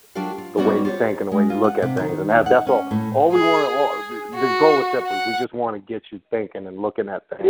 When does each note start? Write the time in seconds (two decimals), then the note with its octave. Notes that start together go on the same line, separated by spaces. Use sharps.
0.15 F#3 D4 F4 G4 A#4 F5
0.38 F4
0.57 G3 A#3 B3 C#4 F#4 G4
0.85 F4 G4 C5 C#5
1.32 G#3
1.50 F4
1.64 F#5
1.82 C3
1.99 D#3
2.30 D#2
2.46 F#5
2.67 C#4
2.91 A2
3.34 G#4
3.68 G#4
4.35 F#4
5.06 F#5